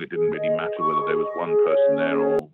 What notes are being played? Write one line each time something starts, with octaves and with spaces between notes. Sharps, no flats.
G#4
D#5
G#4
C#6
G#4
D#5
G#4
C#5
C#4
G#4